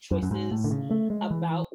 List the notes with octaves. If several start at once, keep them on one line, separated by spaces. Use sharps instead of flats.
F#2
F#2
G#2
A2
D3
C#3
A3
G#3
E3